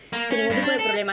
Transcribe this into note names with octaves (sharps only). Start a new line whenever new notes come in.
A#3
C#4
G2
D4
A4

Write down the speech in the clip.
sin ningún tipo de problema.